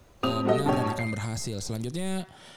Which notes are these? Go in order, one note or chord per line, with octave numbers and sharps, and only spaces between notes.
F2 C4 G4 D#6 F7
G3 A3 F#4 A4 D#5
G2 B2 G4 C#5
C7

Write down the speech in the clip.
eh, benar dan akan berhasil. Selanjutnya